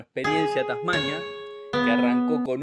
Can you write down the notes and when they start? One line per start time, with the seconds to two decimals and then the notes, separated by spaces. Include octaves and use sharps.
0.24 G#4
0.93 C#5
1.73 B3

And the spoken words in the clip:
Experiencia Tasmania, que arrancó con